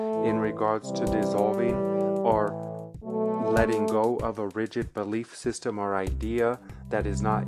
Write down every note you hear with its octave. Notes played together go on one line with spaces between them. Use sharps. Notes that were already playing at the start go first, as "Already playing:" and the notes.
Already playing: A3
A2 E3
C3 E3 G3
A2 E3
A2 E3
B2 F#3 A3